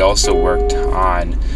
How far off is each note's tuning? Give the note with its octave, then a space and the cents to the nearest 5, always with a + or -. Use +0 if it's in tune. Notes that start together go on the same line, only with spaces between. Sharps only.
G#4 -30 F#5 -35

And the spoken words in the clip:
also worked on